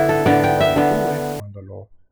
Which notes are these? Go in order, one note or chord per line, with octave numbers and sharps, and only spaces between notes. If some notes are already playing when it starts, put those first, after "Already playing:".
Already playing: D3 B3 D4 E4
A4
D3 B3 D5
G5
E5
D3 B3